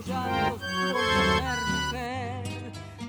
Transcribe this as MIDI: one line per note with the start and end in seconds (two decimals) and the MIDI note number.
0.23 0.48 38
0.23 0.48 56
0.23 0.48 65
0.23 0.48 70
0.23 0.48 72
0.23 0.48 79
0.61 0.91 54
0.61 0.91 73
0.61 0.91 91
0.92 1.38 42
0.92 1.38 69
0.92 1.38 72
0.92 1.38 84
0.92 1.38 85
0.92 1.38 92
1.45 1.90 83
1.45 1.90 90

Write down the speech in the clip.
llantos volvió a ser mujer